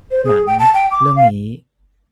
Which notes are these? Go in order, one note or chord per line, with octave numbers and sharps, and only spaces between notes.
C5
G#4
G5
A5
G5
D6
F5